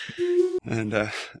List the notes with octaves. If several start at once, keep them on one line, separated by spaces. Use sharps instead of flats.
F4
F#4